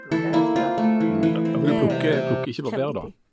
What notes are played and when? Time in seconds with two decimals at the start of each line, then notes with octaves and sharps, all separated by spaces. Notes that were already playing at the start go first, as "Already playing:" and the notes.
Already playing: C5
0.11 E3 A4
0.33 A#3 E4
0.56 C4 F4
0.78 A3
1.00 E3
1.23 E3
1.45 C4
1.68 G3
1.90 C3
2.12 C3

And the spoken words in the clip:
plukke hele tida. Ja, for du plukker, plukker ikke barber, da.